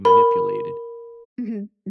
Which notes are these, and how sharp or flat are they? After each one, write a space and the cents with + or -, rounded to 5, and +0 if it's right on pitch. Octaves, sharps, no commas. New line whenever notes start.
A#4 +0 B5 +0